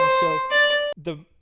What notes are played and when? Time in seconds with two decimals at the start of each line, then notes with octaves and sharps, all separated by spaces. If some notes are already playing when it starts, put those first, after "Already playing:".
Already playing: C5
0.51 D5